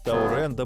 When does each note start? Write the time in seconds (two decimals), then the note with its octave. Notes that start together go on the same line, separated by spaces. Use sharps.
0.10 F#2 C#3 F#3 B3